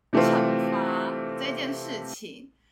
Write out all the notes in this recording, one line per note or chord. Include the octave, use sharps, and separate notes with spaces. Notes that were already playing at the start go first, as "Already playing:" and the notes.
C3 E3 A3 C4 F4